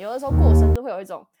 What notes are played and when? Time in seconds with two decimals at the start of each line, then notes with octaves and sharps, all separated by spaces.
0.29 D#2